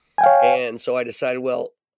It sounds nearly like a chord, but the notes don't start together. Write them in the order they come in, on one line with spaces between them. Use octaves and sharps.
G#5 G5 F5 C#5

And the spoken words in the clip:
and so I decided, well,